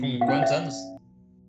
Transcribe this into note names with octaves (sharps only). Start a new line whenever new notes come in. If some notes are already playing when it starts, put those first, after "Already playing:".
F5
C#4
C#5
E5